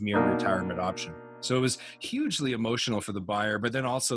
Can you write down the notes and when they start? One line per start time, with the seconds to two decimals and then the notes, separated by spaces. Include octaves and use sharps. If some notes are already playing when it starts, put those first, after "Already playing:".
0.14 B2 A#3 D4 D#4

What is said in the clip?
me a retirement option So it was hugely emotional for the buyer, but then also